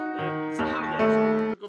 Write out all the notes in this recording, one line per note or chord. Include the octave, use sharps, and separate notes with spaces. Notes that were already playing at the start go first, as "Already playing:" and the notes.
Already playing: D#4 F#4
D#3
D#2
A3